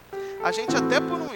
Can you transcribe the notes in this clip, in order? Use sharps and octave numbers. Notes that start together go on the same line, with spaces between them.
G4
A4
A2 E3 A3 C4 F#4